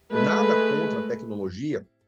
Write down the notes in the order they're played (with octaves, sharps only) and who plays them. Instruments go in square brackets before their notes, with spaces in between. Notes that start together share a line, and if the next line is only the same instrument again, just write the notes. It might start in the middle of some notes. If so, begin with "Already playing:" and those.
[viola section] G#3 A3 B4